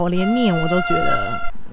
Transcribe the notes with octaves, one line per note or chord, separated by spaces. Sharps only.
F5